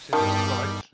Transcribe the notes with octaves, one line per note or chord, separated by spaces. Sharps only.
E2 G2 D#3 G3 A5 D#6